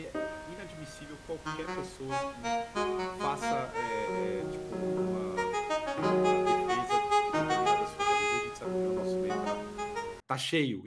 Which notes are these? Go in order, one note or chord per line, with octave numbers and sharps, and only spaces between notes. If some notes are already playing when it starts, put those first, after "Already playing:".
D#4
D#3
F#3
C#4
A#3
G#3 F#4
F#3
G#3
A#3
A#4
F#3
D#3
F#3
D#3
F#3
A#4
G#4
D#4
C#4
D#3
F#3 G#3
G#4
G#4
F#4
G#4
G#4
D#3 D#4
F#4
G#4
G#4
F#3
F#3
G#3 F#4
D#4
G#4
A#4